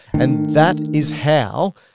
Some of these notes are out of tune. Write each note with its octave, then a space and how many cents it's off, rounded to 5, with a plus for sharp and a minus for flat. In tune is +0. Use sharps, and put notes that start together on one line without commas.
D#3 +0 A3 +15 D4 +40